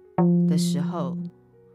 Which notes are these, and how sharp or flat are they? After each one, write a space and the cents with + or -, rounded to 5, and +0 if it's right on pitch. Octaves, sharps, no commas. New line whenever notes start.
F3 -5